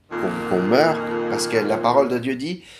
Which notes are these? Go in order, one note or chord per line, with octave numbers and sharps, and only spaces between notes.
F2 A#2 D#3 A#3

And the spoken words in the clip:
qu'on meurt, parce que la parole de Dieu dit